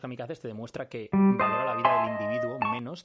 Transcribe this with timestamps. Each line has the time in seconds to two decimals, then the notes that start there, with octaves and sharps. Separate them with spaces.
1.13 G3
1.40 C5 D#5 A5 D#6
1.85 E5 G#5 A5 C6
2.07 D#5
2.62 A5 C#6